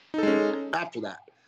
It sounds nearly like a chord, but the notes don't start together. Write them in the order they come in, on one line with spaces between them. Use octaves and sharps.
D#4 A4 G#3 C#4